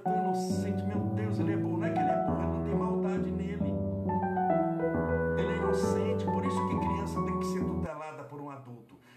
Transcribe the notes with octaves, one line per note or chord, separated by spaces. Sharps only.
F#3 F#5
G2
A2
E3
F#3 E5
F#5
E5
E2
F#3
E2
G2
F#3 A5
G5
F#5
E3 E5
B4
E2
B4
F#3 B4
G4
G2 A4
B4
F#3 A5
C#6
B5
E2
A5
B5
F#3 C#6
E2